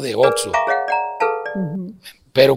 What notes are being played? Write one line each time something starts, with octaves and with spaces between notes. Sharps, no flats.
G#4 A#4 B4 D5 G#5
E5 F5 G#5 A#5 C#6 D6
G#4 C#5 D#5 F5 F#5
D5 F#5 A#5
G#4 A4 B4 F5 A5
D5